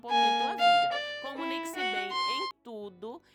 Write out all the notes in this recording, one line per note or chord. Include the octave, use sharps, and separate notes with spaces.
A#3 G#5
F5
D5
E4
F#4 F#5
C6